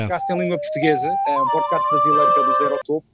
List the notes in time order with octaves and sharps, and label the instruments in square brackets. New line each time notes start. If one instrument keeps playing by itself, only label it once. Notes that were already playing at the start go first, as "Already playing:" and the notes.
[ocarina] G5
D#5
D5
D#5
F#5
G5
A5
C6
[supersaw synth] D5 [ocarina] A#5
[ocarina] C6
D6
[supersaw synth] C5